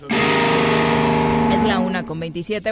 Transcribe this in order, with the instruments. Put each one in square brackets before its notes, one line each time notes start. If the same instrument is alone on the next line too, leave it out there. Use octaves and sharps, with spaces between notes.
[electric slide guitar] A#3 G4 G#4 A#4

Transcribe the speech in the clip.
por eso, ¿no? Es la una con 27.